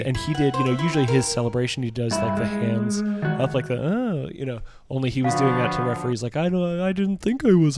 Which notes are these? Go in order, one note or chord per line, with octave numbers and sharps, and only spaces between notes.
E4
F#5
C5
E5
E4
G5
A#4
G2 E4
G#3
D#3 F#4
D3 F3 B3 F#4 F5